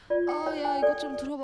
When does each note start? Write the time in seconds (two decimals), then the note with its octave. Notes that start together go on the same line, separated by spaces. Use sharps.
0.10 F4 D5
0.29 G5
0.46 C#5 G5
0.65 G#5
0.82 A4 D5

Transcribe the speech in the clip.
아 야 이거 좀 들어봐.